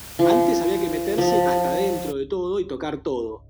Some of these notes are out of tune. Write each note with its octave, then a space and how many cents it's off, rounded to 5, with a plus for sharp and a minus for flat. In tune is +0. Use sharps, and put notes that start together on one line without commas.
F3 -35
F3 +20